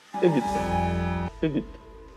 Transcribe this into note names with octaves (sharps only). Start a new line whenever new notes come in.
G3 G#5
A#5
G3
G#5
F2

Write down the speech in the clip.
Evita. Evita.